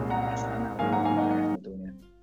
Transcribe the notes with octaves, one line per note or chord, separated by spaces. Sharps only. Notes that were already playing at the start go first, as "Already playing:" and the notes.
Already playing: C2 A#2 G#3 C#4
F#5 A#5
G#2 D#3 F#3 A#3 F5 G#5
F#5 A#5
F5 G#5
D#5 F#5
D#5 F#5